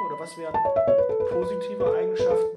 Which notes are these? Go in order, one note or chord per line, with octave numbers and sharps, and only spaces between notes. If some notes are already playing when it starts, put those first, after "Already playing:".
Already playing: B5
A5
C#5
E5
C#5
B4
A4
B4
B4
B4
B4
A4
B4
A4